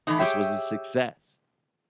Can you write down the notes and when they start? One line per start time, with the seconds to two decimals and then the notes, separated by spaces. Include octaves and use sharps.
0.07 A2 E3 A3 C4 D#4
0.19 G4 G#4 C#5 E5 G5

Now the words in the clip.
This was a success.